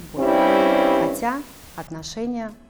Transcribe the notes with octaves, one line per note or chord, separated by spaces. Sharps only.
G2 G3 C4 C#4 E4